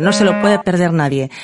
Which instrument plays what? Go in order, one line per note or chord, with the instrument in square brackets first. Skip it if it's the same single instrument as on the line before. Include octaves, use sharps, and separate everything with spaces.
[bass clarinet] G#3 [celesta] C#5
[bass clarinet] G#3
[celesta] F5 A5 D6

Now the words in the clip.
No se lo puede perder nadie.